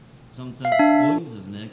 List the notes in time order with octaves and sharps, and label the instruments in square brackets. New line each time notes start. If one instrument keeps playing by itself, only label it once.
[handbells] F5
E5
D4